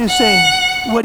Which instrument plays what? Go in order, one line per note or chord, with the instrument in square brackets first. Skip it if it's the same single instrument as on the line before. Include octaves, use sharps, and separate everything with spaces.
[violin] F#5